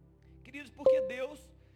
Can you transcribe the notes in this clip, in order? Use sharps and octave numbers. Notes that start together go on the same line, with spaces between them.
C5